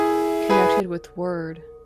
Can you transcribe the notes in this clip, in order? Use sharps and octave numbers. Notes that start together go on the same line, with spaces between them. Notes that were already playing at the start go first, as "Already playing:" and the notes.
Already playing: E4 G#4
G#4 B4